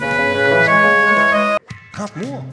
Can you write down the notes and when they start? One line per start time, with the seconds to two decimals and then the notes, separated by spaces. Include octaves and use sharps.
0.01 C#3 B4
0.18 C#3
0.34 C#3
0.50 E3
0.66 G#3 C#5
0.84 C#3
1.00 G#3
1.16 E3
1.32 G#3 D#5